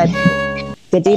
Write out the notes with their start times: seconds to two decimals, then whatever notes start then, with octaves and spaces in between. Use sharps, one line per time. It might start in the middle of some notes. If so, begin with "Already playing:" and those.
Already playing: C#2 C#3 G#3 D4 G#4
0.14 C#5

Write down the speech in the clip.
gitu. Jadi